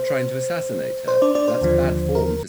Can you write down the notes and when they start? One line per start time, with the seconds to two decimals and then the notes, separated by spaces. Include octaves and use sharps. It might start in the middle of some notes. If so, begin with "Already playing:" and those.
Already playing: C5
1.08 C5
1.22 D4 D5
1.35 D4 D5
1.48 C5
1.61 D#2 D3 F3
2.15 A#4